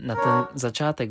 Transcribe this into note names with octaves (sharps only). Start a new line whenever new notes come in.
D4 F#4 A#4 C#5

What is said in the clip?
na ten začátek